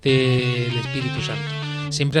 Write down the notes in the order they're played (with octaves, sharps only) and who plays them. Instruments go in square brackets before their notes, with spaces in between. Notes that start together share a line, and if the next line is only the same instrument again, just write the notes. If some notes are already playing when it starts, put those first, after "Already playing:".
[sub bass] C#3 [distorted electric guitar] F#4
[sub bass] C3
[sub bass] B2 [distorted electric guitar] F#4
[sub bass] C3 [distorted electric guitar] F#4
[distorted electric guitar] F4
D#4
C#4
[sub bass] D3 [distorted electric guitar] C4
[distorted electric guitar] F#3
A#3
A3
D4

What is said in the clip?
del Espíritu Santo. Siempre